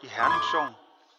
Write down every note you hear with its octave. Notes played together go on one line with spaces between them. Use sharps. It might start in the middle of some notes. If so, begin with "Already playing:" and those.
B5 C6 D6 D#6 G#6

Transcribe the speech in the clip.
i Herningssogn.